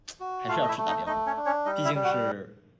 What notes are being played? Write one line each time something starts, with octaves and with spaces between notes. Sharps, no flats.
F#4
A3 F4 F5
D#5
E4 E5
A3
D#4 D#5
A3 D#4 D#5
C#4 C#5
D4
C#4 C#5
G3 D#4 D#5
E4 E5
G3
F#4 F#5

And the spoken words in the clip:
还是要吃打边炉，毕竟是